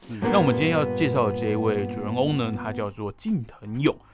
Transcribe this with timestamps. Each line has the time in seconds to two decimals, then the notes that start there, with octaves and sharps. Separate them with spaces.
0.22 G2 A#2 A#3 B3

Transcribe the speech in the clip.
是是那我们今天要介绍的这一位主人翁呢，他叫做近藤勇